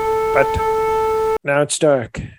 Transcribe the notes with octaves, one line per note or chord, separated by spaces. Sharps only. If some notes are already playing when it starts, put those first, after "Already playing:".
Already playing: A4
A4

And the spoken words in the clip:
But now it's dark.